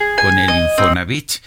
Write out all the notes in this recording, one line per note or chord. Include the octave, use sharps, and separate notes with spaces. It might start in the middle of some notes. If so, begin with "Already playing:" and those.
Already playing: G#4
G#5
D#5
C4